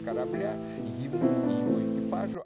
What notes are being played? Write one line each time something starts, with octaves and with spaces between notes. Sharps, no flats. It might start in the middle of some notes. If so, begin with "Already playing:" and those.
Already playing: A2 E3
F4 A4
A2 E3 E4 G4
B2
F4
B2 C4 E4
B3 D4
A2 E3 A3 C4
A2 E3